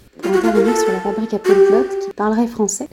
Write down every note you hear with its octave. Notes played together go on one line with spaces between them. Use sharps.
F4
F#4
F4
A#4
A4
F#4
G4